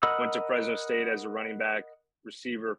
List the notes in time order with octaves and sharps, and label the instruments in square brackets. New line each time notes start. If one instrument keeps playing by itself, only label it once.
[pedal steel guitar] A#4 D#5 F#5 B5 E6